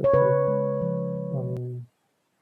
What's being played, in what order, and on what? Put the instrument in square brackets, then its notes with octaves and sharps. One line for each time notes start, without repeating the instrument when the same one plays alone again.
[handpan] C#5
C#3 B4
G#3
F3
F3